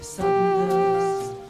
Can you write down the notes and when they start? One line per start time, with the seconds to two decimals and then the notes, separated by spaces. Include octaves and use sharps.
0.22 G4
0.70 G4